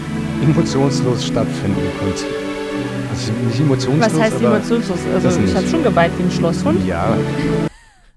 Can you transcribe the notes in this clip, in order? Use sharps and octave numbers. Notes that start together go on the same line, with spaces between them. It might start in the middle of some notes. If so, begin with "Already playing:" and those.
Already playing: E2 D3 A3 E4
C#3 E3 B3
G3 D4 A4 C#5
B2 G3 C#4
E3 G3 B3
E2 D3 F#3 B3 F#4
E2 D3 F#3
C#3 E3 A3 D4 A4